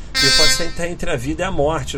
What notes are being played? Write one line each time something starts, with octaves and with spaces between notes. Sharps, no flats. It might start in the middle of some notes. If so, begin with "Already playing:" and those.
C4